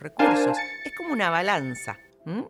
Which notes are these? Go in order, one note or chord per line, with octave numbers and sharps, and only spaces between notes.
D4 A#4 C5 F5 G#5 A5
A6 C#7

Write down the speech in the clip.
recursos. Es como una balanza.